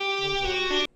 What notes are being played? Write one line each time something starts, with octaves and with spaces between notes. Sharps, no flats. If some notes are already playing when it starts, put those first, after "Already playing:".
Already playing: G4
F#4
D4